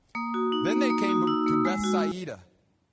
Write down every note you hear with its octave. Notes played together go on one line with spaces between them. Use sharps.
A#3 D#6
F#4
D#4
A#3
A#3 D#6
F#4
D#4 E6
A#3
G#3
F#4